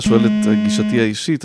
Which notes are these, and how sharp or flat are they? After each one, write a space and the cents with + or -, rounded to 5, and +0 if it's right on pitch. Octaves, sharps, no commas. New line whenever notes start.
G#3 +30